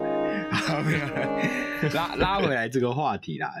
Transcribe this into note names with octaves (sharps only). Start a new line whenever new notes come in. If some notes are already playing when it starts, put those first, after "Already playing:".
Already playing: D#3 G#3 C#4 D#4 F4
D#3 G#3 C#4 D4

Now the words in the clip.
好，没有拉拉回来这个话题啦。